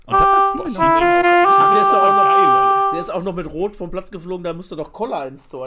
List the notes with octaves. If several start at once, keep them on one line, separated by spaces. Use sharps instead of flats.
G4
E4
F4
F4
G4